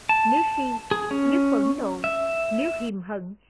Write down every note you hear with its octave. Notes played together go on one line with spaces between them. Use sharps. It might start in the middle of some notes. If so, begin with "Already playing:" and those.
A5
G#4
C#4
E5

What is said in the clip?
nếu si, nếu phẫn nộ, nếu hiềm hận,